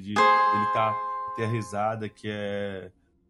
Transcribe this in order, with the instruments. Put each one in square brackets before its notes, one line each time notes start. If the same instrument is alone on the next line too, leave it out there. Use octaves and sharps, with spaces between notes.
[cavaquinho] G#4 C5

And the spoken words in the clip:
de dele tá ter a risada que é